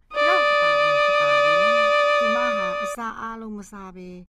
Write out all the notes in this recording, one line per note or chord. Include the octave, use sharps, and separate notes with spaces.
D5 D#6